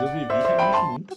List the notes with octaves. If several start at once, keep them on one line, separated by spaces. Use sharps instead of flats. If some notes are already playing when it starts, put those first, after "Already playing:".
Already playing: D5 F#5
C5 E5
C5 E5
G5 B5
A5 C6